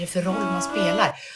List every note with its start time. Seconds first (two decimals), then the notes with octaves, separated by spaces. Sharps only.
0.24 C#4 E4
0.71 D4 E4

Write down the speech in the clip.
det för roll man spelar?